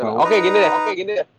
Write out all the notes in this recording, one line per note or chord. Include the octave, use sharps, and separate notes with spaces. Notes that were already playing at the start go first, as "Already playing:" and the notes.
D#4 B4 A#5